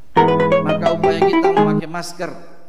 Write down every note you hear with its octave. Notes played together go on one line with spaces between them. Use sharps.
G#2 E3 G#3 B3 A#4
B4
B4
C#5
D#5
E5
G4
G4
E4
G4
D#3 G#3 G#4